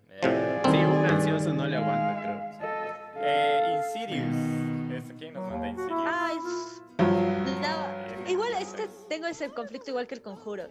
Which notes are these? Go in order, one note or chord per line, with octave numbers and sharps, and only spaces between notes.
A2 C3 F3 G#4 D5
C2 D#3 A3 C4
G2
G#3 F5
A4 D#5
A4 F5
B2 D#3
F#3
D#2
F#4
E4
E4
F4
G2 F3 F#3